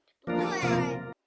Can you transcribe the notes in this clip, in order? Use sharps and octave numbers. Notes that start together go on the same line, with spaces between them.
F3 A#3 D4 F4 A#4
C3 F3 A#3 F4 A#4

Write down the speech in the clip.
对，